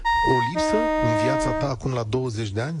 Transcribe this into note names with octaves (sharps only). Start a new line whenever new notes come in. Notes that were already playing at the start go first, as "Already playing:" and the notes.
A#5
D#4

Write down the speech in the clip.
o lipsă în viața ta acum la 20 de ani?